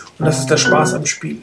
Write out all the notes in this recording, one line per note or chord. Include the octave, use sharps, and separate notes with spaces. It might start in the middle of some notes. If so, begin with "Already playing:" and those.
C3
F#3 B3 F#6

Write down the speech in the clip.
und das ist der Spaß am Spiel.